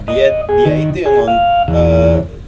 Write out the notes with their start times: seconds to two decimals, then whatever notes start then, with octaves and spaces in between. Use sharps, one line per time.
0.08 D#5
0.49 G#4
0.65 D#3
1.06 G#4
1.28 F5
1.68 E2